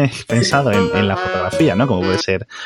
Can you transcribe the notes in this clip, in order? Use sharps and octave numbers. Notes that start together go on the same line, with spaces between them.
D5
B4
A#3 A#4
F#3
F#3
C#5
B4
E3